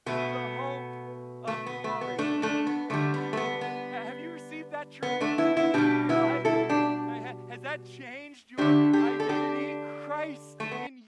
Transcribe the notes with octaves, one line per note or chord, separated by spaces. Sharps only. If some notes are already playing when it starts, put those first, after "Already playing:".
B2 A3 B3
A3
B3
A3
B3
A3 D4
A3 D4
B3
D3 G3 A3
B3
A3
B3
B3
B3
A3 D4
B3 E4
B3 E4
B2 G3 D4 G4
B3 E4
E4 A4
D4 G4
D3 A3 D4 G4
D4 G4
A4
D4 G4
A3
B3